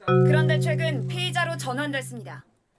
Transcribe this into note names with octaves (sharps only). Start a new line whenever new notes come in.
C3 F#3 F#4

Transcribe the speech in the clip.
그런데 최근 피의자로 전환됐습니다.